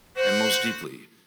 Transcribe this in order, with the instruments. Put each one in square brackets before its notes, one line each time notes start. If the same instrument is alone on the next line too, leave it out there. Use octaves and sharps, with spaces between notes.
[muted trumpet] F#4 [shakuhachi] C5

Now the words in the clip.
and most deeply